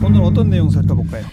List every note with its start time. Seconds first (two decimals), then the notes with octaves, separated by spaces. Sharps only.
0.01 A1 D2 G2 G#3